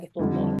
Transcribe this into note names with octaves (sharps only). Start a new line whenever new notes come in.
F2 D3 G3